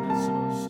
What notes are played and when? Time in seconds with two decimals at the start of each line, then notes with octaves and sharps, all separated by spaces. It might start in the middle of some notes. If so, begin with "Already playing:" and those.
Already playing: C3 G3 A#3 A#5
0.10 A5